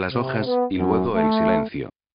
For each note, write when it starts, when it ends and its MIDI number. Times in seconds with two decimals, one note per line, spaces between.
0.10 0.43 48
0.46 0.64 59
0.75 1.04 42
1.13 1.64 57